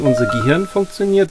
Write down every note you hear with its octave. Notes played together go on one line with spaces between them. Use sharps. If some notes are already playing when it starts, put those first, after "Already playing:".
D#5
F6
E6
E6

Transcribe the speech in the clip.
unser Gehirn funktioniert.